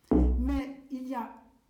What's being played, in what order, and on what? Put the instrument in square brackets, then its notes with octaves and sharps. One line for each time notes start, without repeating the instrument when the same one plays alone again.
[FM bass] B1